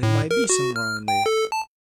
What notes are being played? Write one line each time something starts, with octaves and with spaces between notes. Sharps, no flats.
A2
A#4
F#4
F6
G5
A4
A5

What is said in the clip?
It might be some wrong there.